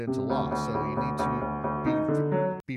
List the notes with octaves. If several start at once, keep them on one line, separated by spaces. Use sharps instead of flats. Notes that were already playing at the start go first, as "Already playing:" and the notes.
C3
D2
D2
D2
D2
D2
D2
D2
D#4
D3
F#3